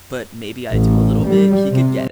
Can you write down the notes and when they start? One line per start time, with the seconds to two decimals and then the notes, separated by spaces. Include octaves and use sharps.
0.71 A1
1.27 G3
1.74 C3